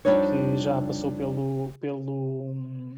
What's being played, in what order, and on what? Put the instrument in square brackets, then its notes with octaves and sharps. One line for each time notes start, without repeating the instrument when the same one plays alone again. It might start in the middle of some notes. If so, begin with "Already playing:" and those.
[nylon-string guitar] F2 F3 G3 D4 D#4 C#5